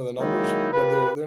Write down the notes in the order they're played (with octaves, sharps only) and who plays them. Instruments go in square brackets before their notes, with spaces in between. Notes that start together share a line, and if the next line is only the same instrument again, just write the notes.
[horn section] D#3 F#3 G#3 A#3 D#4 E4
F4 G4 A#4 B4